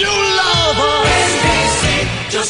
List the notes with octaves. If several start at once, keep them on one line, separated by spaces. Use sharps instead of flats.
A4
A4
A#4